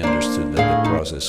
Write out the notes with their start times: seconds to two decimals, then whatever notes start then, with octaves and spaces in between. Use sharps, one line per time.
0.03 A#3 D4 C5
0.57 A2 G#4 F5
0.84 D#4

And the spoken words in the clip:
understood that the process